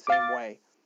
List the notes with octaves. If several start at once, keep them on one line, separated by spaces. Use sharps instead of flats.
F5 D6 A6